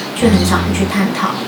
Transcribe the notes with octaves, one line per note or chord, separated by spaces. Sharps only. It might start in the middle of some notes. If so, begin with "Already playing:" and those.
F2 G5